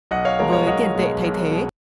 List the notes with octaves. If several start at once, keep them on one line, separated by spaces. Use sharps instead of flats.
B1 D#5 F#5
C#5 F5
B2 G#3 A#4 C#5
C#5 F5
B1 D#5 F#5
B2 G#3
B1
B2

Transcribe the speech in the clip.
Với tiền tệ thay thế,